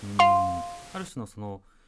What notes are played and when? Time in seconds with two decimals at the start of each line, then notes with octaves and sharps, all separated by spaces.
0.19 F5 C6